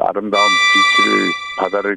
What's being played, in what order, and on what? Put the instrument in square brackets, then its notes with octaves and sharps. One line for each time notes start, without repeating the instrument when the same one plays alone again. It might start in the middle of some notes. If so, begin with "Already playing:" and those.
[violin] D6 B6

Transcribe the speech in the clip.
아름다운 beach를 바다를